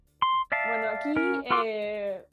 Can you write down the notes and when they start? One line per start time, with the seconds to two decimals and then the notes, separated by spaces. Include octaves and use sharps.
0.22 C6
0.52 D5 E5 F5 A5
1.16 C#4 A#4
1.50 F4 F#4 A4 C6 D6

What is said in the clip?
Bueno, aquí